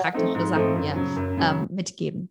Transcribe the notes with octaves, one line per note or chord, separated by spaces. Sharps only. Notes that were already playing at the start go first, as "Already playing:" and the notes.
F3 A3 C4 D#4
G#2
F3 A3 C4 D#4
F#2
C#3 F#3
F#2
C#3 F#3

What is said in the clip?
praktische Sachen hier ähm, mitgeben.